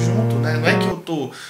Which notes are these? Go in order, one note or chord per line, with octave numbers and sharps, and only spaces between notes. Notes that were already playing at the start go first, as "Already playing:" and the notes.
Already playing: A#2 G3
F#3 G#3